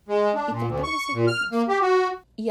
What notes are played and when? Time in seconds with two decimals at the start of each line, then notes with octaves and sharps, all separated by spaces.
0.08 G#3
0.35 D4
0.50 A#2
0.67 D2
0.83 C#6
1.14 A#2
1.27 F6
1.52 A#3
1.68 G4
1.82 F#4